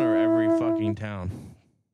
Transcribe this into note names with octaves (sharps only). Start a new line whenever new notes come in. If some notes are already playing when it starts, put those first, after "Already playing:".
Already playing: E4